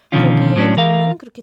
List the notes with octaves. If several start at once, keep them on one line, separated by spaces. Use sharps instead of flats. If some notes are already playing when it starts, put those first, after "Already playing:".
B2 D3 D#3 F3 C#4 F4
A2 F#3 A#3 C#4 D4
E3 A#4 F5